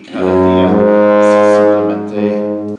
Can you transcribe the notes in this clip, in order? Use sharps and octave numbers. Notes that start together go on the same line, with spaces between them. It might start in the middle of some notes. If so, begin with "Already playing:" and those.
F#2
G#2
G#2